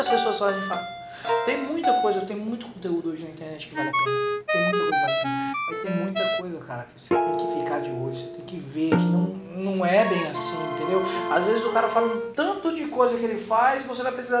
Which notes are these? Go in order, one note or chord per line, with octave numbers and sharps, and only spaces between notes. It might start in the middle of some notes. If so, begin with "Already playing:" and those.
G4 F#5
D5
F5
A#4 C5 E5 F5
F#5
D#4
C#6
G#4
D#5
G#4
G5
E5
C#4
D6
A4
G3
E5
F4 A4 A#4 E5 G#5
F3 D4 A#4
C#5 A#5 C#6
A3 F4 C6
G#4
A#4